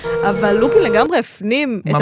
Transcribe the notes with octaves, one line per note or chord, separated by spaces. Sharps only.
E3 A#4
D2
A4
G#3 A#4
C#3 A#4
E3 A#4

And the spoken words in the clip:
אבל לופין לגמרי הפנים ממש.